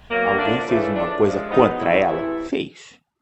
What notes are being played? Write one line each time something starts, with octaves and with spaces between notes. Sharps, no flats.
B2 F#3 A#3
D3 F3 A3 D4
C#3 E3 A3
A2 F3 A3 D4
C3 F3 G#3
B2 G#3 B3 D#4
C#3 F#3 A3 E4
C3 E3 A3 E4